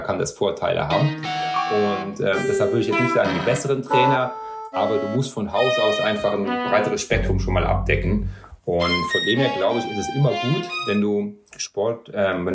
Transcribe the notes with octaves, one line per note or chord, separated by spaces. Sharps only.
D#3 D#4 B6
E3 F#5
G5 C#6 D6
G4
E4
F2
C#4 D4 A4 B4
A4
C#4 E5
D#5
B3
G1 F#2
C6
A#6
C#4
G5
F4
D#6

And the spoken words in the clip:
kann das Vorteile haben. Und ähm, deshalb würde ich jetzt nicht sagen, die besseren Trainer, aber du musst von Haus aus einfach ein breiteres Spektrum schon mal abdecken. Und von dem her glaube ich, ist es immer gut, wenn du Sport, ähm, wenn